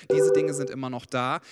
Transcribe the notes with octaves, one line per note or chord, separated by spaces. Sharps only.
G4 B4